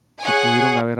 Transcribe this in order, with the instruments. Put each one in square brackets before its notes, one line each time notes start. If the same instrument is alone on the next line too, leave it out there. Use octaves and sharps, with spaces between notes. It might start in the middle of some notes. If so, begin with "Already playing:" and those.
[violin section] G#4 C#5 F#5 G#5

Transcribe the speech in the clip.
se pudieron haber